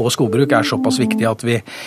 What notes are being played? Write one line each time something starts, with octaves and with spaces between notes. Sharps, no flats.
A4
D4
C4
A3